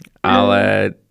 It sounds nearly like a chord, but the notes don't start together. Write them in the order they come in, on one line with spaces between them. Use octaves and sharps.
F#4 B3 C5